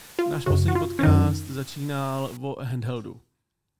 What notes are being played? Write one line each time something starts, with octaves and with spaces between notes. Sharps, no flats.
F4
F#2 C#3 F#4
F#4
F4
C#4
F#2 D#3 D#4